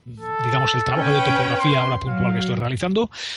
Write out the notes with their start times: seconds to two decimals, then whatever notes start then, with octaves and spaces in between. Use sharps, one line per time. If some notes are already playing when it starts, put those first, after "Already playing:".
0.20 A4
0.94 C#4 B4 G5
1.59 C6
2.08 F#3 F5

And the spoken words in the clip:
digamos, el trabajo de topografía ahora puntual que estoy realizando.